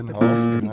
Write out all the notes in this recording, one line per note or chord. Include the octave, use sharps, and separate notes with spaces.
A#2